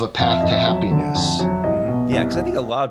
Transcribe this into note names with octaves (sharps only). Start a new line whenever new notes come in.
F2 F5
E5
F2 D#5
E5
F#3
D3
F2
F#3
C2 D#5
B2
C2
C2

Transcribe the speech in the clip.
a path to happiness Mm-hmm. Yeah, because I think a lot